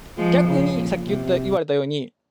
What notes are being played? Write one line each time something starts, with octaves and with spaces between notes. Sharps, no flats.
F3 G#3
C#3 F3
A#2
C3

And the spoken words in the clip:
逆にさっき言った、言われたように、